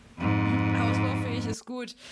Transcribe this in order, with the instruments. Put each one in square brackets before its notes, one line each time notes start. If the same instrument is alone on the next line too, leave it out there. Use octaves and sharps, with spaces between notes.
[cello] F2 G#2